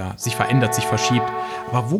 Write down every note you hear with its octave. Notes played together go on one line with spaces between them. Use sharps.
A3 F#4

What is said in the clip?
sich verändert, sich verschiebt. Aber wo